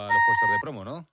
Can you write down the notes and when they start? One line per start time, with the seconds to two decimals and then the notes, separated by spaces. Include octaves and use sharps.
0.10 A#5
0.36 A#5